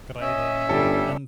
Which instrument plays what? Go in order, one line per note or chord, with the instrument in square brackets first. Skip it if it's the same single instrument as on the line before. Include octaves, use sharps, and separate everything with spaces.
[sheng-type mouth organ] C#4 E5 [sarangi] D#5
[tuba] G1 [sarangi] G3 [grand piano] A4